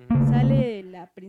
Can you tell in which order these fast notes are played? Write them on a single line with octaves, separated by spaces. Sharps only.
A#3 C#3 A3